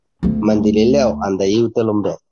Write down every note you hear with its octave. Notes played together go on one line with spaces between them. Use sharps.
D2 A3